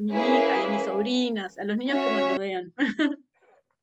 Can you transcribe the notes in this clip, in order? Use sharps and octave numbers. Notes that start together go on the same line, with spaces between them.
A#3 C#4 E4 G#4 B4
C#4 F#4 C#5 E5